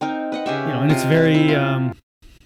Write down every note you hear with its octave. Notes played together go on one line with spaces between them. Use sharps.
C4 D#4 A#4
B4 D#5 F#5
C#3 C#4 G4 E5
C3 F4 D#5
E4
F4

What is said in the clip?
you know, and it's very um